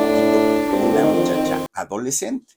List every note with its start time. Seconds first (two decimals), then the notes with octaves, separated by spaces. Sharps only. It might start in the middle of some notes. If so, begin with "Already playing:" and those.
Already playing: A2 D4
0.71 G2 C4
0.82 A#2
0.92 D3
1.02 D#3
1.14 F3
1.34 D#3